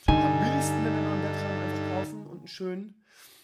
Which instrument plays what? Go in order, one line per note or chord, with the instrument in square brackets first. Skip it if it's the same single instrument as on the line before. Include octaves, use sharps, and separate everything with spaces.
[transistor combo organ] G2 A4 [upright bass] D3 [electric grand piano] D#4 [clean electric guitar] G#5